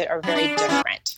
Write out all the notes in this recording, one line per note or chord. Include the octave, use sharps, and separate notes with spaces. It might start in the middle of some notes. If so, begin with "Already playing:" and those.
F#3 D4
D4
G#4
B3 C#4 E4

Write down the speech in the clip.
it are very different.